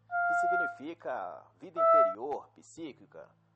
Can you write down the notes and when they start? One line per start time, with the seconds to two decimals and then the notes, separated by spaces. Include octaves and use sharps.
0.12 F5
1.78 E5